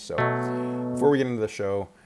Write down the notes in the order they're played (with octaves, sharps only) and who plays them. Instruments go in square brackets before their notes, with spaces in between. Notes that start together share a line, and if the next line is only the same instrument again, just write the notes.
[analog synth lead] B2 [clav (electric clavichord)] F#3 A3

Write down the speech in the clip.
So, before we get into the show,